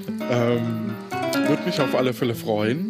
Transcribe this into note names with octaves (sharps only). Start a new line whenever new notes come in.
F#3 D#4
A#2
F#3
A#2
A#2 F#4
E4
F#3 C#4
D#4
A#2 D#4
F#3 C#4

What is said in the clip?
Ähm, Würde mich auf alle Fälle freuen.